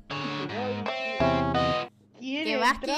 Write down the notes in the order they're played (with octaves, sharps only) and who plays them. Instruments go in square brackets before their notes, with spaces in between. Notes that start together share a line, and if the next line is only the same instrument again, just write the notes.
[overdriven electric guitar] D3 C#5 [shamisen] G#4
[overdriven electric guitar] G#2
[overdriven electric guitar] C4 [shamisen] C#5 E5
[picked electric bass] E2 C3 [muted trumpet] C#4 [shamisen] E4
[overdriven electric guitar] B3 F4 [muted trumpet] D#5 [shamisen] F#5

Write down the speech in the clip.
Sí, ay, qui- Que ¿Quieren Baskin,